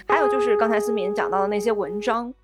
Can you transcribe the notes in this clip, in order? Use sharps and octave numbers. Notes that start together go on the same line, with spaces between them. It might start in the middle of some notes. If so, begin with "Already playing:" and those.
G#4